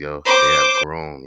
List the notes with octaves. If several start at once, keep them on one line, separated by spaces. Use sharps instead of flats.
C5 D6